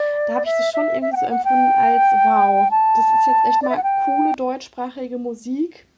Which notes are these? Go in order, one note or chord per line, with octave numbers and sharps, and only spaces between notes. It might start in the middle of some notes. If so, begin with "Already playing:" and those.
Already playing: D5
E5
E5
E5
G5
F#5
F#5
G5
A5
D5
E5
F#5
G5